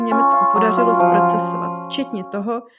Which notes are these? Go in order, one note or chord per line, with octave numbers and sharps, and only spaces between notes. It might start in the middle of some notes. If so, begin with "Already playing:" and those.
Already playing: F4
C#4
F4
F#3
F4
F3